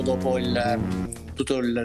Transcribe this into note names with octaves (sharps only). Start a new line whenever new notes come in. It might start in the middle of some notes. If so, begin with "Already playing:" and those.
Already playing: F#2
G2
A2
F#2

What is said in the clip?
dopo il, mm, tutto il, mm.